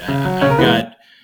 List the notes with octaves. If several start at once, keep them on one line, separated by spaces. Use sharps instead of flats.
C#3
F#3
C#3 C#4 C#5
A#4
E3 G#3 B3 B4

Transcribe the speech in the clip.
I, I've got